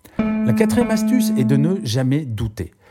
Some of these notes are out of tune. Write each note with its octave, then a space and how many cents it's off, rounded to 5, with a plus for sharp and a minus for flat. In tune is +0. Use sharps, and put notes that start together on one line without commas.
A3 -25
A3 -25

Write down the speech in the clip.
La quatrième astuce est de ne jamais douter.